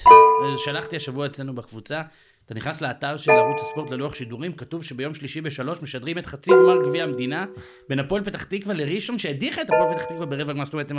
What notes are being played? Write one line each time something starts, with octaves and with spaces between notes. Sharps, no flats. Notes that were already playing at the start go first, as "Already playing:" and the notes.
A4 D#5 F#5 B5
A4 D#5 F#5 A5
F#4 B4 F#5
B4 D#5 A5